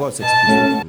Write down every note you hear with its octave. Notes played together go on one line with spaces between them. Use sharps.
B2 A5
A3 C#4 F#4 A4